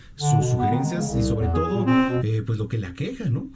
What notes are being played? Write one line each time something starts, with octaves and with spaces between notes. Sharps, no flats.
D3
B2
B3
D#3
G#3
C#3
C2
E2
G#4
A#2
C4
B2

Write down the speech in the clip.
sus sugerencias y sobre todo, eh, pues lo que la queja, ¿no?